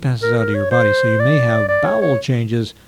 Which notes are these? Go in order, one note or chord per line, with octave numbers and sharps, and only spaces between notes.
A#4
A#4
C#5
C5
D5
D5
C#5
C#5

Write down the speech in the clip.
passes out of your body, so you may have bowel changes